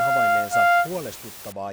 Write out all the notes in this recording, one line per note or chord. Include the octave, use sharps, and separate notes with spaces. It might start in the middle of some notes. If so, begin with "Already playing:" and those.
Already playing: F5
F5